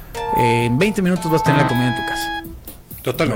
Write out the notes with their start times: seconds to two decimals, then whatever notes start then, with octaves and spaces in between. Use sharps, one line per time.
0.15 A#3 A5
1.16 A3
1.46 C3 D#3 E3
1.69 E4 G#5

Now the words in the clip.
eh, en 20 minutos vas a tener la comida en tu casa. Totalmente.